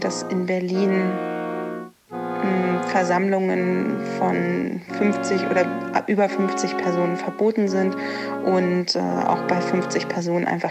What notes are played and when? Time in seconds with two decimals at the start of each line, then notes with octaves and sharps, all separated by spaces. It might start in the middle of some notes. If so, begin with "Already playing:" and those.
Already playing: A#2 F3 B3 D#4 G#4
0.73 F3 A#3 D#4 F#4
2.11 A#2 F3 B3 F4 G#4
3.50 C#3 F#3 A#3
4.88 A#2 F#3 C#4 F4
6.27 G#3 C#4 F#4
7.65 A#2 G#3 C#4
9.05 C#3 F3 A#3 F4 G#4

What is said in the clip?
dass in Berlin Versammlungen von 50 oder über 50 Personen verboten sind und äh, auch bei 50 Personen einfach